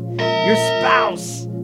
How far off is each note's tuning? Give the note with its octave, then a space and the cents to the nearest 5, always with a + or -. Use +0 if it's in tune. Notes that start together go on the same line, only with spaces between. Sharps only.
A#4 -30 E5 -35